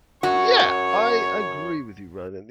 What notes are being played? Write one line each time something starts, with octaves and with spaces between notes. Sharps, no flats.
F#2 F#4 C#5